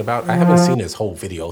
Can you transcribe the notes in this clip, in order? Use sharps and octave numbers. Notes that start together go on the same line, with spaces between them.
F3